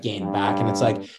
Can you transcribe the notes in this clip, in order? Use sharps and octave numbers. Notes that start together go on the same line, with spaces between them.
G2